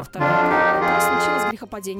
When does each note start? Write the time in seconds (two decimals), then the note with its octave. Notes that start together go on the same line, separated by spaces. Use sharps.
0.20 F2 D4 F4
0.50 D#3 D#4 G4
0.81 F2 F4 G#4
1.11 F2